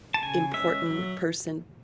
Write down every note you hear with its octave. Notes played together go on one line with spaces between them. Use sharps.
A5
C#3 G#5
G#3 C#4 E5
F#3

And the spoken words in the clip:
important person